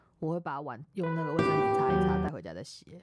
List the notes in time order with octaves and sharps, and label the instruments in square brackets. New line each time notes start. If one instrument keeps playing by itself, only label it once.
[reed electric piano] B4 B5
[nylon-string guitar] G4
[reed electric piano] D#2 F#3 G6